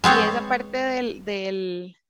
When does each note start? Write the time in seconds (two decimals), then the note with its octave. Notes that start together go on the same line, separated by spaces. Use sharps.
0.04 G#3 B3 C4 C#5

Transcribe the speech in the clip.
y esa parte del, del,